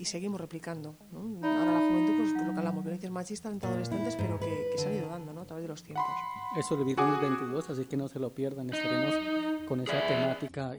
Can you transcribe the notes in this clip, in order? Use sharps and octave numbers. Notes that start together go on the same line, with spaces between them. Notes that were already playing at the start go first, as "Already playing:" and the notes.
D#4 D5 E5 B5
F#3
A#2
E4
G#2
B4
D3
F#5 B5 C6
F#4 G#4 F#5 G#5 D6 D#6
D#4
G#4 D5 E5